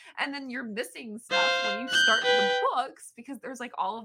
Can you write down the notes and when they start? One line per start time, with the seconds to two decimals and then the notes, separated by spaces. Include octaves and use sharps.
1.31 C5 F5
1.89 F#6 G6
2.24 B4 G5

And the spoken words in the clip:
and then you're missing stuff when you start the books because there's like all of